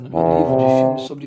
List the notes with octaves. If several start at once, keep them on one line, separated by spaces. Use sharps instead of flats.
E2
C3